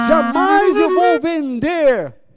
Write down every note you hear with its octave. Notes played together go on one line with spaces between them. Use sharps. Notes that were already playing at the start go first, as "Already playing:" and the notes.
Already playing: A#3
C#4
D#4
F#4
G#4
F#4
A#4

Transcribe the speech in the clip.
Jamais eu vou vender